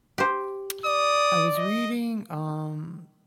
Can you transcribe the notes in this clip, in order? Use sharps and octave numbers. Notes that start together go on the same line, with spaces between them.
G4 C5
D5 D#6
D#5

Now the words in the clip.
I was reading um,